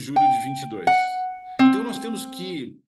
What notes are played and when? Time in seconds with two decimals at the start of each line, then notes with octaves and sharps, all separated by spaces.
0.16 G5
0.87 F#5
1.59 C4